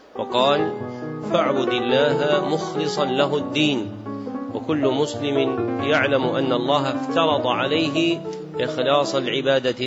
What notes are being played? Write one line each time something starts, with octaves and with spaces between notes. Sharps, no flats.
B3 G4
F#4
G#3
G#4
G4
B2 G#4
B2
D#3
G#3
E4
D#4
B3 D4
F4
B3 F#4
G4
C3 A4
A#4
E3 A4
G#4
G3 F#4
G4
E3
F#4
F#3 G#4
G#4
F#3 G4
G4
F#3 D#4
D4
B2 C#4
D4
G#3
A2
G#3 C#4
B3 C4
C#4
A#2 C4
A#2
D#4
A#3 D4
D4
A#2
D4
A#3 E4
F#4
A#2 F4
C4
A#2 C#4
A#2
E3
C#3
C#3 D4
D4
C#3
C4
A#3 C#4
D4
A#2
D#4
F#3 D4
C#4
A#2 D4
C#4
D#3 D#4
E4
F#3
A4
D#3
A4
D#3
D#4
A#3 D#4
D#4
G3 E4
F4
D#3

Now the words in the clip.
وقال فاعبد الله مخلصا له الدين. وكل مسلم يعلم أن الله افترض عليه إخلاص العبادة